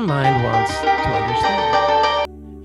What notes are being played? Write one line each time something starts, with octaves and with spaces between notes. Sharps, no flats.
D#4
G4 A#4
D#4
G4 A#4
D#4
G4 A#4
D#4
G4 A#4
A4
D5 G5 A#5
A4
D5 G5 A#5
A4
D5 G5 A#5